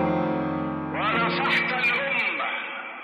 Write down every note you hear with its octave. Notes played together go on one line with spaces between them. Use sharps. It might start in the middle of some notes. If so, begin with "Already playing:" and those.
Already playing: F2 D#3 F#3 A3 C4
F3 A#3 C#4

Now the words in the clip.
ونصحت الأمة